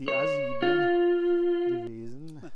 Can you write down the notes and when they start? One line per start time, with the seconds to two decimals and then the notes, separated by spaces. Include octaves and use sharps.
0.08 C#5
0.62 F4